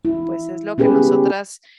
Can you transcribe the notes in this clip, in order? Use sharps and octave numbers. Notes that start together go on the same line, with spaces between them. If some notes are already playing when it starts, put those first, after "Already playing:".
E4
B3 C#4 G4 G#4 B4